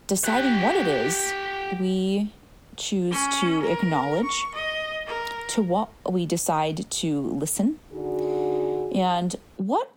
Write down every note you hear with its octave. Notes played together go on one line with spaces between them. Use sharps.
G4 F#5
C#4
A#4
C#6
D#5
A#4
D3 D#4 F#4 G#4